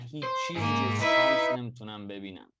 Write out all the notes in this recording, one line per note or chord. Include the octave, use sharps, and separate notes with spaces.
C5
G#2 A#3 G#4
D#4 E4 B4 E5